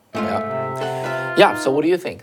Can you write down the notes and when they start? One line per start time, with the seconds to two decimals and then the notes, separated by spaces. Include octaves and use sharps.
0.15 G#2 A3 F4 E5
0.43 C3
0.81 A4 F#5
1.04 F4 B4 E5
1.46 D#4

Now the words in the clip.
Yeah. Yeah, so what do you think?